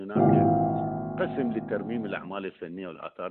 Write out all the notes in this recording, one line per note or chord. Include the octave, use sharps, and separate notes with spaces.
G#1 A#2 E3 G4 F5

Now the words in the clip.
هناك قسم لترميم الأعمال الفنية والآثار